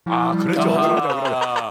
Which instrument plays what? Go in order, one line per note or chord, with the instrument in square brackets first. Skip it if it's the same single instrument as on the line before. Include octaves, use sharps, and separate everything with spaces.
[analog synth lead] F3 [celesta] E4
[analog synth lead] G3 [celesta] E4
[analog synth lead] F3
[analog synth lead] G3 [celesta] E5
[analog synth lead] A3 [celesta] F4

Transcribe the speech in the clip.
아, 그렇죠. 아하.